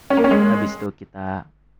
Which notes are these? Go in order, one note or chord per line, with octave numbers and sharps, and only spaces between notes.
C#4
A#3
C#4
G#3